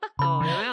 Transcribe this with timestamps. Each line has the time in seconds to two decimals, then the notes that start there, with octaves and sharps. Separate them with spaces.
0.19 C#3 B5
0.40 E3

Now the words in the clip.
哦，有没有？